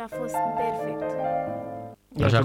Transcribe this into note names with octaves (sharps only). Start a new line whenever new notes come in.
D#3 C5 D#5
F5 A5
A3
F5 A5
D#3 D5
C5 D#5
C4
G5
D5 F5
A2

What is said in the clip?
a fost perfect. Așa